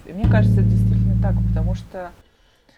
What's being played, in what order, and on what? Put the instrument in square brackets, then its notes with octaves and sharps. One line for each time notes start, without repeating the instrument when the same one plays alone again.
[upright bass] A1 F#3